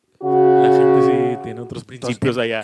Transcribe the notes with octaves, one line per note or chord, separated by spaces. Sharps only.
C#3 F#4